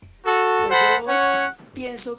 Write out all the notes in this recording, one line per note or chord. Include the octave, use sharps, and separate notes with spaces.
F#4 A4
A4 C5 F#5 B5
C#4 C#5 F#5